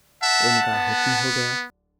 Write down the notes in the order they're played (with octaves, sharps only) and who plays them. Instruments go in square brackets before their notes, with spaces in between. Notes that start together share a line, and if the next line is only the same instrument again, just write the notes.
[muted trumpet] E5 [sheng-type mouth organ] F#5 A5
[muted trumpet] B3